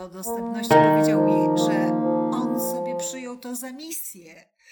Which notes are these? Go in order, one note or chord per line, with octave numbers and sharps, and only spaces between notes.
A#3
D#3 A#3
F3
A#3
F3